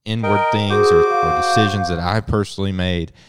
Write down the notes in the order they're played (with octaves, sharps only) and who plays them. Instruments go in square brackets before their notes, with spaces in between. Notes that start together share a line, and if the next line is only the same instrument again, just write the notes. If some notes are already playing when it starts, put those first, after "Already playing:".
[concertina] A#4 D#5 G5
[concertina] F#4 C5 D6 [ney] G#4
[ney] F5